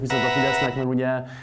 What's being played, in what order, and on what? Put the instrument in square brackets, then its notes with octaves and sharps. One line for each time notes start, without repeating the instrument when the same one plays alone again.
[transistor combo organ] B4 E5 F#5 A#5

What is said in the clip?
viszont a Fidesznek meg ugye